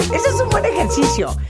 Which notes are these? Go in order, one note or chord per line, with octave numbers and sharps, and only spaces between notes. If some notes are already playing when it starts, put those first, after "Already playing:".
Already playing: F4
A#4 A#5
F#4 A#5
B5
C#5
F#4 A#5
A#4
A#5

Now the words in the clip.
Ese es un buen ejercicio.